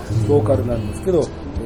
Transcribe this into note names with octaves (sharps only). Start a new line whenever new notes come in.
G#2
A2
G#2